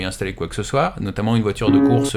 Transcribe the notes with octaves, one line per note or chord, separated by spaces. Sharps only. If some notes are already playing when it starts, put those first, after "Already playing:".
C#3